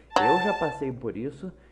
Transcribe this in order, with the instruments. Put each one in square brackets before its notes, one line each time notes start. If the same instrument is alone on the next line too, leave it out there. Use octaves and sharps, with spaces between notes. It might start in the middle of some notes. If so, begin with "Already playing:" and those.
[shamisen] F#3 [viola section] A5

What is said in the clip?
Eu já passei por isso,